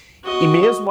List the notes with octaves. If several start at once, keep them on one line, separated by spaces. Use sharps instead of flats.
F#4 D#5